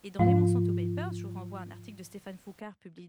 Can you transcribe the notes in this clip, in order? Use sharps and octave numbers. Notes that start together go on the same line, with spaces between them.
G#2 F3 F4